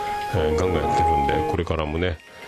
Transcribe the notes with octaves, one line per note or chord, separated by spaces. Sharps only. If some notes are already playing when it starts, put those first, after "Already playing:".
Already playing: G#4
D#2 D#3 A#4
A#4
G#4
F#4
F2 C#3 G#4
D#3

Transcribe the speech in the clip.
えーガンガンやってるんで、これからもね、